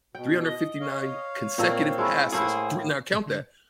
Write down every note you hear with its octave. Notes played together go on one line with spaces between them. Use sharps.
B2 G5
D#5
C#5 F5
A#2 A3 A#3 C4
G#3 A3 E4
A2 A3 A#3 E4 G#4 C5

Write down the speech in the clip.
359 consecutive passes. Three, now count that